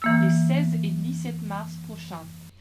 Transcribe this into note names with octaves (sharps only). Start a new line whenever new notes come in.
E3 A#3 E6